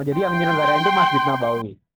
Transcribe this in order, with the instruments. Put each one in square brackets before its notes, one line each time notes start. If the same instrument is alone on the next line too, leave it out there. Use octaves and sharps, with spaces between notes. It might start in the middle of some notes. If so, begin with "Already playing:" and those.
[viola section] G5 C6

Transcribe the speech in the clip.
jadi yang nyelenggarain itu Masjid Nabawi.